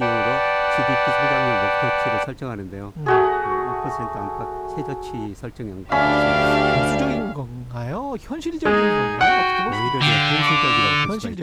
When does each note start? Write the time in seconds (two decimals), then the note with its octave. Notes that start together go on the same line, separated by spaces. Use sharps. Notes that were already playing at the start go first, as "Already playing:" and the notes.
0.01 B4 D5 F#5 G5 A5
3.06 A3 F#4 G#4
5.92 D2 C#4 D4 G4 E5 F5 B5
8.65 G#3 D#4 G#4
9.21 F#4 F#5 G5
9.72 B5
10.01 D3 F5 G5
10.43 D6